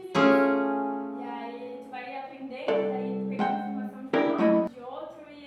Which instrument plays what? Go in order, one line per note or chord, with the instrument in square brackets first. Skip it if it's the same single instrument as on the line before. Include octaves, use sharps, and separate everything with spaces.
[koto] A3 C#4 F4 G#4
[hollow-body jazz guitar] C2 A4 D5
G#3 F#5 G5
D4 E4 G4 G#4 A#4
F#3 A3 E4 D#5 B5